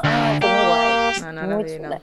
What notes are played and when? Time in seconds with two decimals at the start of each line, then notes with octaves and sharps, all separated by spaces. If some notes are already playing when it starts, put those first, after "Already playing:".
0.05 D2
0.42 A#3 G4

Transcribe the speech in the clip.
no, ah, fue muy guay. No, no muy vi, chula.